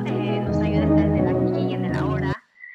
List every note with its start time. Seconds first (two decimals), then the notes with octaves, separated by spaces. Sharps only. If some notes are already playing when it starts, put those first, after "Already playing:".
Already playing: B2 G#3
0.10 D#4 F#4
0.28 E4 G#4
0.47 E2 D#3 G#3
0.77 C#4
0.82 D#4
1.18 B2 F#3 C#4
1.29 C#4
1.35 D#4
1.53 C#4 E4
1.70 C#4
1.89 E2 C#3 F#3 D#4